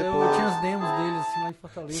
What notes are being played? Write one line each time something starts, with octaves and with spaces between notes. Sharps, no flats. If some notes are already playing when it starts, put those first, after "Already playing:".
Already playing: A5
G#3 B3 D#4 G4
C4 E4 G#4 A5
A#5
A5
A5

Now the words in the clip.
Eu tinha as demos dele, assim, lá em Fortaleza.